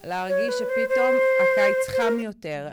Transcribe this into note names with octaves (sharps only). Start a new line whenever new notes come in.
C#5
B4
C5
C5
C5
A#4